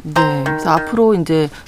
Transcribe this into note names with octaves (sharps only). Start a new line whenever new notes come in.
C4 A#5 C6
D#3
D#3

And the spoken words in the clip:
네, 그래서 앞으로 이제